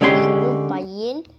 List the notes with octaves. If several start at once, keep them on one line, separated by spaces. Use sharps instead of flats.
D3 G#3 C#4 G4 F#5 C6